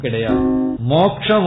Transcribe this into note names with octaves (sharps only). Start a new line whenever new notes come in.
C4 D#4 F#4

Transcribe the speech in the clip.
கிடையாது. மோட்சம்